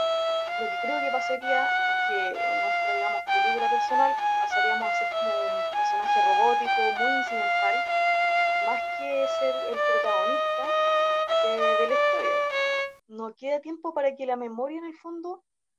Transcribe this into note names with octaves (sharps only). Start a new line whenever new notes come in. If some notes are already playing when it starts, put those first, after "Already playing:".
Already playing: E5
F5
F#5
F5
G5
G#5
A5
G#5
F#5
F5
E5
G#5
G#5
G5
F#5
F5
F5
E5
D5
D#5
D#5
E5
D#5
D5
D5
C#5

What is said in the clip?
lo que creo que pasaría es que en nuestra, digamos, película personal pasaríamos a ser como un personaje robótico, muy incidental, más que ser el protagonista de, la historia. No queda tiempo para que la memoria en el fondo